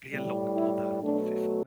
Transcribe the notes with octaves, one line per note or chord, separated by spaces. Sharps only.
A2 G3
E4
B2 F#3 A3 D4